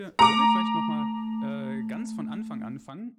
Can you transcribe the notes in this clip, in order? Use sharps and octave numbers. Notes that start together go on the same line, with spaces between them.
A3 A#5 D6